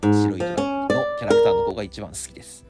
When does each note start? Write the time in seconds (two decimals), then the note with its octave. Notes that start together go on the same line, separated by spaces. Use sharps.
0.03 G#2
0.40 F3
0.58 C#4
0.90 D5
1.30 A#4